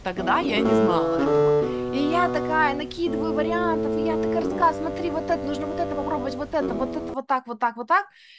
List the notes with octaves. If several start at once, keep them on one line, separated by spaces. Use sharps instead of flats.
E2
F#2
G2
F#2
A2
E3
C#3
D3
B2
A2
F#2
G2
F#2
E2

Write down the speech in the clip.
Тогда я не знала этого. И я такая накидываю вариантов, и я такая рассказываю, смотри, вот это, нужно вот это попробовать, вот это, вот это, вот так, вот так, вот так.